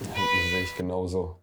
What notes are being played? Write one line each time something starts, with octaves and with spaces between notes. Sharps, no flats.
B4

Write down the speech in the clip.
Das sehe ich genauso.